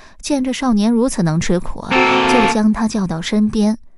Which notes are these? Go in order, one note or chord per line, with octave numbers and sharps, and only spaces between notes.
A#3 C4 F#4 A4